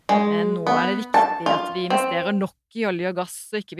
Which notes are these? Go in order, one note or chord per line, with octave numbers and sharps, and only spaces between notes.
G#3
B3
A5
F4
C4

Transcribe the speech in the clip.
eh, nå er det viktig at vi investerer nok i olje og gass, og ikke